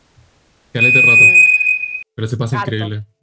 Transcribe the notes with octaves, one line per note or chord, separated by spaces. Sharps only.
D#7